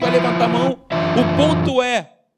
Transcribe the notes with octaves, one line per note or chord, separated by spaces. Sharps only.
F3 E4
F#2 E3 D4 F4 E5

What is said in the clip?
vai levantar a mão o ponto é: